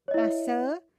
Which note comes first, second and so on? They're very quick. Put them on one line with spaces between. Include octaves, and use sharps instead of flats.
C#5 D#5 E4 E5